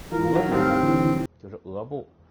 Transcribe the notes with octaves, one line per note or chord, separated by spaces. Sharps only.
E3 F4 A#4
F#3 D#4
A2 D#3 G3 C4 F5
D3 E3